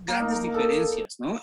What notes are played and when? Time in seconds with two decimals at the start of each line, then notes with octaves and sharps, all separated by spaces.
0.08 A#3
0.20 D#4
0.31 A#4
0.43 A#4
0.54 A4